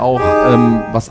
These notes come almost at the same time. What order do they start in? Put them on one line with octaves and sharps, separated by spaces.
G4 G#4 D#4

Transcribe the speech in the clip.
auch ähm, was